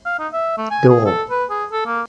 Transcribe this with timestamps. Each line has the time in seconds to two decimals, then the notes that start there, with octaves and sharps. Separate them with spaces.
0.06 F5
0.19 D#4
0.33 E5
0.58 A3
0.71 G#5
0.89 G#4
1.06 A4
1.31 B4
1.50 G#4
1.72 A4
1.86 A#3